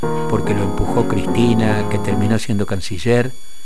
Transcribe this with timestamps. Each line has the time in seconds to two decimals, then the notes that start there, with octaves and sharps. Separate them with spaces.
0.03 D#3 A#3 F4 A#4
0.44 F3 G#3 B3 D#4 G#4
0.85 C#3 F#3 A#3
1.26 F2 F3 G#3 B3 F#4
1.68 G#2 F3 G#3
2.09 A#2 G#3 B3 F#4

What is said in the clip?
porque lo empujó Cristina, que terminó siendo canciller